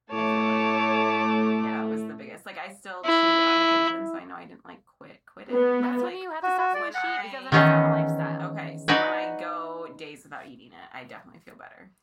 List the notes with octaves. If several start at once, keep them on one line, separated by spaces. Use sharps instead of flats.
A2 A3 C#5 A5 D6
E4
B3
F#4
F#4
D5
F#5
D#3 E3 B3 C#4 D#4 G#4
D#4 F#4 B4 D5 G#5